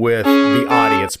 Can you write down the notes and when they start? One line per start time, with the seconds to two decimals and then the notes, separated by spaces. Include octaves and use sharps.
0.25 C#4 G#4
0.69 C#4 A4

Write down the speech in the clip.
with the audience